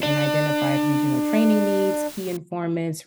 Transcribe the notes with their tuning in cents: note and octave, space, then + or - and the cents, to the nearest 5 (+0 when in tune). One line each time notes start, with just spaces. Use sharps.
D4 +30